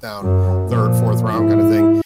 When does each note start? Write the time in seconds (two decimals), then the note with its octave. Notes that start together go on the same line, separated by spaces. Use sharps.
0.22 F#2
0.67 A#2 F3
1.33 G#2 E4